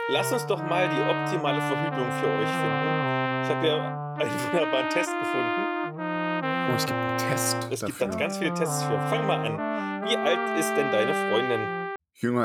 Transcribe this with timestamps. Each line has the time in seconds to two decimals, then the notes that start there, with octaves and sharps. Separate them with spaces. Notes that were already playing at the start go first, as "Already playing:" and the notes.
Already playing: A#4
0.12 C3
0.34 D3
0.57 D#4
1.46 D4
1.92 C4
2.37 D#3
2.52 F3
2.59 D#3
2.71 D3
2.82 D#3
3.04 C3
3.26 C3
3.72 D3
4.17 D4
4.61 D4 D#4
5.07 D#4 F4
5.86 D#3
5.97 F3 D#4
6.42 D#3 C4
6.54 F3
6.67 D#3
6.87 A#2 C4
8.00 G3
8.11 A3
8.22 G3
8.45 F3
8.67 D3 C4
9.13 D#3
9.57 A3 D4
9.80 G3
10.03 A3 G4
10.25 A#3
10.47 A3
10.93 G3
11.60 F3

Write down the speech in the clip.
lass uns doch mal die optimale Verhütung für euch finden. Ich habe ja einen wunderbaren Test gefunden. Oh, es gibt einen Test. Es gibt dafür. da ganz viele Tests für. Fang mal an. Wie alt ist denn deine Freundin? Jünger